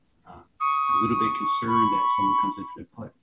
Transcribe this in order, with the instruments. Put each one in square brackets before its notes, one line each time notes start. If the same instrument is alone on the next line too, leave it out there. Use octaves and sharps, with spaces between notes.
[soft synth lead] C#6 [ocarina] D#6
[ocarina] B5